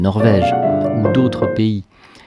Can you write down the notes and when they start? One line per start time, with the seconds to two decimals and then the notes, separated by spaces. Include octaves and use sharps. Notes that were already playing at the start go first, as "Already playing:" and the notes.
0.20 B2 F#3 A3 C#4 D5
0.31 D5
0.42 F5
0.52 F#5
0.63 G2 D3 G3 E5
0.84 D5
1.05 G#2 F3 A#3 C5
1.42 C5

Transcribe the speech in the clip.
Norvège, ou d'autres pays.